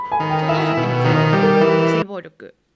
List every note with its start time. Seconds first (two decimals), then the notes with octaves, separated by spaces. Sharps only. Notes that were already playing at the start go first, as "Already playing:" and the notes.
Already playing: B5
0.12 G#5
0.20 D#3
0.30 G5
0.49 E4 E5
0.77 B2
1.05 D#3 D#5
1.33 G3
1.42 A#4
1.61 E3